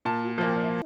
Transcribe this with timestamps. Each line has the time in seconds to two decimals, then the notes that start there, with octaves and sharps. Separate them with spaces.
0.05 A#2 A5
0.38 F3 A#3